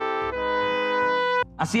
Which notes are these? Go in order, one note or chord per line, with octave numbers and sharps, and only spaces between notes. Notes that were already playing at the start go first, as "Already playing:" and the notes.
Already playing: C4 E4 G4 A4
G#3 C4 D#4 B4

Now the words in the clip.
Así